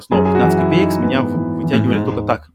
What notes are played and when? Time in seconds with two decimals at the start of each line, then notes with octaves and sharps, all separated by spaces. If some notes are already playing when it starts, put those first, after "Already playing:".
0.12 F#2 G#4
0.25 G#4
0.35 F#4
0.43 E3
0.58 E4
0.71 E3 E4
0.81 D#4
1.03 G#2 B3
1.34 E3
1.64 E3
1.95 G#2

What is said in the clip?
снова. 15 копеек с меня вытягивали mm-hmm. только так.